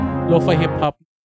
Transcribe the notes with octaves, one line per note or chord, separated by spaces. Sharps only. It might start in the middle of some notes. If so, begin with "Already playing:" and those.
Already playing: F2 C#3 G#3 C4
F2 D#3 G#3